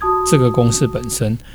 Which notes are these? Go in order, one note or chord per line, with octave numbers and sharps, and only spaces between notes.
F#4 A5 D#6 G#6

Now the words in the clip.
这个公司本身。